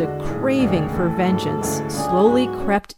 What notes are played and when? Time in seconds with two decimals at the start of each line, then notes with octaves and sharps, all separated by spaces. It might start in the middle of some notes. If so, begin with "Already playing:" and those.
Already playing: E2 D3 G#3 D4 F#4
0.24 B1 A2 G#3 G#4
0.58 E1 D2 C#3 G#3 D4
0.92 A1 A2 E3 A4
1.25 A1 G#2 F#3
1.59 D2 C#3 E3 G#3
1.93 C#2 C#3 G#3 D4 G#4
2.26 G#2 F#3 B3 F#4
2.60 C#4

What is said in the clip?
a craving for vengeance slowly crept